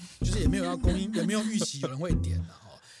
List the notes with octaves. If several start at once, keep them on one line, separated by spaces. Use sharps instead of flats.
D#1
C4
G#3 A3
F2 E3